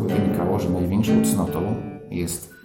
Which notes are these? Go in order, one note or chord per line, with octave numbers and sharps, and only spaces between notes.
D#2 C#3 F3 A3 D4 F#5
D#3 A3 C#4
D3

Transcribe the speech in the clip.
by wynikało, że największą cnotą jest